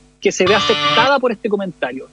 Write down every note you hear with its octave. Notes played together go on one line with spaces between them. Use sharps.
D3 D5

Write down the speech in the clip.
que se ve afectada por este comentario.